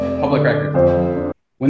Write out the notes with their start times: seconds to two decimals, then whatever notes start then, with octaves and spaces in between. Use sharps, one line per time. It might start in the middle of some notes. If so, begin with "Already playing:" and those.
Already playing: F1 D5
0.32 D3
0.74 F2 C5
1.17 D4